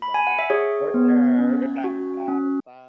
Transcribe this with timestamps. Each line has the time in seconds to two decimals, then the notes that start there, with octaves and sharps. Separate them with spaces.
0.02 B5
0.14 G#5
0.27 F#5
0.39 E5
0.50 G#4 C#5
0.94 B3
1.39 C#4
1.84 F#4
2.28 C#4